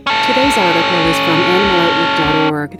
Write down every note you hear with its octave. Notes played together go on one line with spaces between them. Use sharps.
C#4 A4